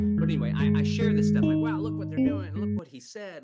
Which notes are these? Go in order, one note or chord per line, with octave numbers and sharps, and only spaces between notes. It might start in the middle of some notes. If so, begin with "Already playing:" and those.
Already playing: F2 G#3
D#3
G2 G#3
D#3 G#3
G#2 D#4
G#2
C4
G2 D4
G#3